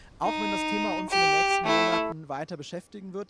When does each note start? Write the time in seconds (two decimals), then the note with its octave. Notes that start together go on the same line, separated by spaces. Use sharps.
0.24 D#4
1.10 G4
1.65 A3 E4